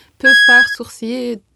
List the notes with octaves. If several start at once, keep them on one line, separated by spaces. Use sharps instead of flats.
G#6